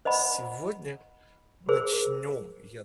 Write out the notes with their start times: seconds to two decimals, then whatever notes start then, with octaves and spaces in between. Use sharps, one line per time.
0.05 C5 D#5 F#5 B5
1.69 G#4 A#4 C5